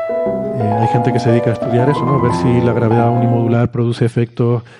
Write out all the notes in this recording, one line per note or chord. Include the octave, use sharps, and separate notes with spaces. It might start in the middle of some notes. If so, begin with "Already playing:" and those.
Already playing: E5
B3
C2
G#3
B3 F5
G#5
B3
G#5
B2 F5
B2
B3 D5
B3
B2 E5
F5
B2 A5
B5
E3 C6
C6
F2
B5
F2 A5
B3
G#3
A2
G#5
A2 F5
C4
C3